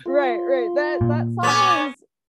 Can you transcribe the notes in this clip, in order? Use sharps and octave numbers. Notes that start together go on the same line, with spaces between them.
F4
A#2
B3 C#4 C#5 A#5 D6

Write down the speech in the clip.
Right, right. That that song was